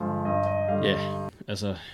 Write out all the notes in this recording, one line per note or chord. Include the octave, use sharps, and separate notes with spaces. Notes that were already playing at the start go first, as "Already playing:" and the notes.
Already playing: G2 D3 F3 G#3
G2 D#5
D#5
D3 G3 F5